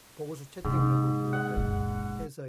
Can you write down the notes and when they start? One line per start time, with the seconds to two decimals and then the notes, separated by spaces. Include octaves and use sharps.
0.65 G#2 C3 A#3
1.33 F#5
1.56 F#1 A#2